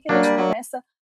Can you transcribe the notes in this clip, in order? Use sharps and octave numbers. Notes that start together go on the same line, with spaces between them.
F#3 A#3 D4
G3
F#3